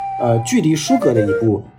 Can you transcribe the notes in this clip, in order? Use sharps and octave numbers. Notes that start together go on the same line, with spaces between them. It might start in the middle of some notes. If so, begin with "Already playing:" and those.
Already playing: G5
F5
D5
C5
A#4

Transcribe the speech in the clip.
呃距离疏隔的一部。